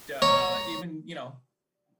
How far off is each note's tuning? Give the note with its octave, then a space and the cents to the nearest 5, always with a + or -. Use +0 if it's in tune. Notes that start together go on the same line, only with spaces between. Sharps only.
C#5 +0 A#5 +0